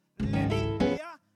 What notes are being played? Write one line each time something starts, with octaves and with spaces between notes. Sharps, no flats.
G#1 C#2
F#2 D#3
E4 A4
F3 B3 C#4 G#4